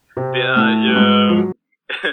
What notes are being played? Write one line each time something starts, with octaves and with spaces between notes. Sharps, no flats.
C3 C4
A2 A3
G3
G#2 G#3
F3
F#3